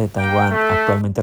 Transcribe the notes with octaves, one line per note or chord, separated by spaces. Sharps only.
A#3 G5
A3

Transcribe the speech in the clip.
de Taiwán actualmente